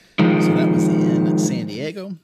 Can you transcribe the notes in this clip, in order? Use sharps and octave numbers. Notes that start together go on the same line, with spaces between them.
D#3 F3 G#3